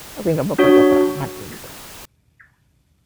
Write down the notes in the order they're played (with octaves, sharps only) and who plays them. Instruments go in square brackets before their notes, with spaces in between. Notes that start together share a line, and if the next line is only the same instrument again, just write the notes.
[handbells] D4 F#4 C#5